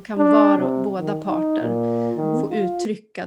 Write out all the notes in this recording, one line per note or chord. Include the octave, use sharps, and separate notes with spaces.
D4
C3
D#3
D#4
A#2
D#3
F4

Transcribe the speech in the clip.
kan var och, båda parter Mm. få uttrycka